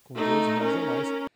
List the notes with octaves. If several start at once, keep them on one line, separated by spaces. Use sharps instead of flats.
A3 D#4
C#4 A#4